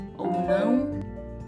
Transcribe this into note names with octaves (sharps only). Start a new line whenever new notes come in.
F3 F5
D5
D4 C5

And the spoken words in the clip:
ou não?